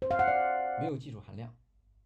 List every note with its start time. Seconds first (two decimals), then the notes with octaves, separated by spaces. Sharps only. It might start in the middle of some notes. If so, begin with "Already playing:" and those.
0.02 C5
0.11 F5
0.19 F#5
0.28 D5